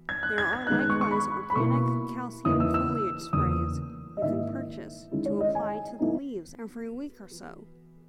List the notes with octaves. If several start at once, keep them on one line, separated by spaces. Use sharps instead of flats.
G#6
F#6
G#6
G#6
D#3 G#3 B3 D#4 F#6
F#6
C#6
C#6
B5
B5
B2 A#3 E4 C#6
E2 C#3 E3 A#3 D#4 D#6
E6
E6
E2 C#3 E3 A#3 D#6
D#5
G#2 D#3 A#3 E4 E5
D#3 G#3 C#4 E4
C#5
D#5
G#5
E3 B3 D#4